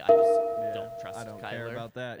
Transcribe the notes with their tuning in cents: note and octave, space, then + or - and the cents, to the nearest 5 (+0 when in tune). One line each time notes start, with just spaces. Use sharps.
A#4 +0 E5 +40